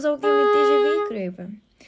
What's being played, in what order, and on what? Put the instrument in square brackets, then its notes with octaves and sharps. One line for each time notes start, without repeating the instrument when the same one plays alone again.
[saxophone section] G#4